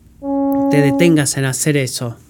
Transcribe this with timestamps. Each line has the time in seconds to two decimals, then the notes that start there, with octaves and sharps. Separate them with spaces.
0.23 C#4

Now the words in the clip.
te detengas en hacer eso.